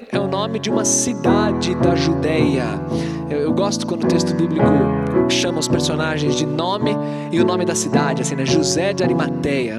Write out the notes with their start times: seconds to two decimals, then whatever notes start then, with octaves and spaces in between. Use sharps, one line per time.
0.13 F#2 C#3 F#3 C#4
0.69 B2 G#3 C#4 E4
1.25 E2 B2 G#3 B3 E4
1.80 E2 C#3 F#3 C#4
2.36 E2 D3 F#3
2.91 E2 C#3 E3 A3
3.47 A2 E3 B3 D4
4.03 F#2 E3 B3 D4
4.58 E2 C#3 G#3 C#4
5.13 B2 F#3 C#4 E4
5.70 E2 D3 F#3 B3 D4
6.26 B2 F#3 B3 D4
6.81 D3 A3 D4
7.37 A2 F#3 A3
7.92 C#3 E3 A3 E4
8.48 F#2 C#3 F#3 C#4
9.03 F#2 C#3 E3 B3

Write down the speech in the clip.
é o nome de uma cidade da Judéia. Eu, eu gosto quando o texto bíblico chama os personagens de nome e o nome da cidade, assim, né? José de Arimateia,